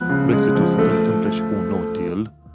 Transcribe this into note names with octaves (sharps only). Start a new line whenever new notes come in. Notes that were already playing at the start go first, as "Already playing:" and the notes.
Already playing: F3 G#3 B3 F#6
C#3
G#3
F3
A3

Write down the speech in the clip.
Brexitul să se întâmple și cu un nou deal,